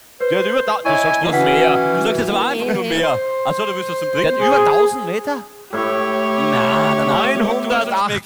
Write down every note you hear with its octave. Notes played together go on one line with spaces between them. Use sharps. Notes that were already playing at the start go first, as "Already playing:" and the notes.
B4 C5
E4 C#5 D#5 G#5 C#6
E3 C#4 F#4 F#5 G5 B6
C5
G#4
A2 E4 G4 C#5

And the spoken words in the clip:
Der hat über da Du sagst nur mehr. Du sagst jetzt aber Nee. einfach nur mehr. Achso, du willst das zum Der dritten hat über bestellen. 1000 Meter? Nein, nein, nein. Du- du hast es schmeckt.